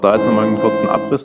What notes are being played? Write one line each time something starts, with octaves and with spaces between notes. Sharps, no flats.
G#2 E3 A3 C#4 C5
C5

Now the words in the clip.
da jetzt nochmal einen kurzen Abriss